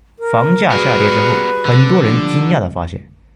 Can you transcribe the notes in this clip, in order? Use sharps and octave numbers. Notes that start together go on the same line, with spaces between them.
A#4
G3 B3 F#4 G#4 A#4 B4
D3
F3 G3 D4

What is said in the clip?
房价下跌之后，很多人惊讶的发现，